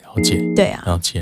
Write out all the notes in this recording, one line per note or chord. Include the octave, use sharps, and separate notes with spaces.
F3 A#3 D#4 G#4 C7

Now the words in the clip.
了解对啊，了解。